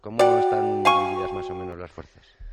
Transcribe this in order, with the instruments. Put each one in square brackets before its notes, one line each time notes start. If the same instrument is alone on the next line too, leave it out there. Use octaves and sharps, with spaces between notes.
[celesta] F#4 G5 [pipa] D5 F#5
[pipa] F5 G#5 C#6